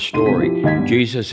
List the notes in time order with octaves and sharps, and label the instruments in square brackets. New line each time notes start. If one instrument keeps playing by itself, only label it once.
[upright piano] F1 D#4 C6 D#7
G1 B2 C4 C5 B6
F3 E4 G4
D#2 G#2 D#5 G#6 B6
G2 B3